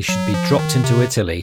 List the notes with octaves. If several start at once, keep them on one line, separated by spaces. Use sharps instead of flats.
F#3
F3
D#3
C3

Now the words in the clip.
should be dropped into Italy